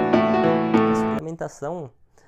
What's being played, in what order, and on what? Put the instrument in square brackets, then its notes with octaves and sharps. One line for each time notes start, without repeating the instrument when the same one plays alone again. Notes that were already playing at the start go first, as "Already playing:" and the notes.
Already playing: [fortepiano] A2 E3 D4 F#4
A2 E4
F#4
E3
A2 A4